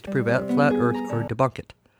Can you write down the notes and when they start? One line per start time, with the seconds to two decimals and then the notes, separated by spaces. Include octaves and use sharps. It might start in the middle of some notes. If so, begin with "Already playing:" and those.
0.07 G3
0.28 C3
0.49 B3
0.70 G#4
0.94 A#5
1.09 D3